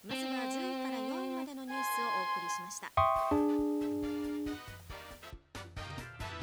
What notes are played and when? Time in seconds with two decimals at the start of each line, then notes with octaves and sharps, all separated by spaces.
0.11 C4
1.70 G#5 C6
2.97 E5 G5 C6 C#6 D#6
3.31 D4 G#4